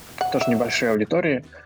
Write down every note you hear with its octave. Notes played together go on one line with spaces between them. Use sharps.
F#5
E5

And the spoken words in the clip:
тоже небольшой аудитории,